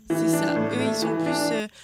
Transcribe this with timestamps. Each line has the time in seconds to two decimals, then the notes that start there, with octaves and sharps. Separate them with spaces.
0.10 E3
0.33 D4
0.56 A2
0.80 A3
1.02 E3
1.26 D4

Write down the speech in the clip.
C'est ça. Eux, ils sont plus euh,